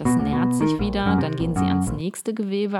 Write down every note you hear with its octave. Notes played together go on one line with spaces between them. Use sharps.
B2
D2
B2
D#3
A#1
F#2
C3
A#1
F#2
A#1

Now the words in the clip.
Das nährt sich wieder, dann gehen sie ans nächste Gewebe.